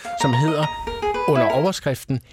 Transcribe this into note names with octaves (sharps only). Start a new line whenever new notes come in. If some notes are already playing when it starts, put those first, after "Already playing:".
F5
A#5
A#5
D#5
A#5
A#4
G#4
B4
E4
A#4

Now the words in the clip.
som hedder under overskriften,